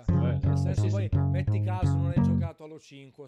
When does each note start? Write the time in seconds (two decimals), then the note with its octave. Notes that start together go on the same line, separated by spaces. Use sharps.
0.08 F#2 C#3 F3
0.43 F#2 C#3
0.77 G#2
1.12 F#2 C#3
1.47 G#2
1.82 F#2 C#3
2.16 F#2 C#3 F#3 A#3